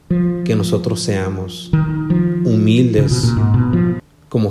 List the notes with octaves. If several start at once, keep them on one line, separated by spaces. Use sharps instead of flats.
F3
D#3
F3
C#3
B2
A#2
G#2
B2
F3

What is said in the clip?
que nosotros seamos humildes como